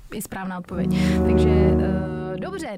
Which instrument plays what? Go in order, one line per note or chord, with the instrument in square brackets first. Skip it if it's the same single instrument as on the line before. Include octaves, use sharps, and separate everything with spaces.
[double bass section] D#2 F#3